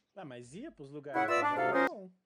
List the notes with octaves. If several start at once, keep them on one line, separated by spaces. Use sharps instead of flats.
C#3 E4 F#5
B3 F4 D5 E5 E6
D4
D2 G#2 C3 A4 F5
F3 F#3 C#4 D#4 A#4 C5